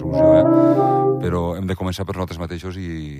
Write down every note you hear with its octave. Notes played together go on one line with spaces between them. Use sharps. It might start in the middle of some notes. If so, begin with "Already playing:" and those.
Already playing: C3 D#3
C#4 D#4
D4 E4
F4 G4